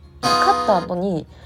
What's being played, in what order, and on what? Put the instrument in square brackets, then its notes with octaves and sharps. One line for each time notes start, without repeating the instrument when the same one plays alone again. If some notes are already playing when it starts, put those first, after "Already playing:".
[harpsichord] B3 D#4 F4 G#4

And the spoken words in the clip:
買った後に